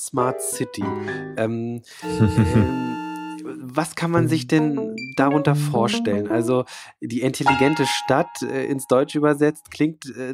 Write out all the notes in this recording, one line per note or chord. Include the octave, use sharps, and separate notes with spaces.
G4 G#4 A#4 D5 E5
B4
G#2 F#4 G4 B5
G#1 G4 G#6 A6
F3 D#4 A4 A#4 A5 F6
B2
A#3
A3
D7
C#4
C#5
D3
G#3
A#3
G#3
E4
G#5 A#5 F6 C7 E7 F7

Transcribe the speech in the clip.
Smart City. Ähm, ähm, was kann man sich denn darunter vorstellen? Also die intelligente Stadt äh, ins Deutsche übersetzt klingt äh,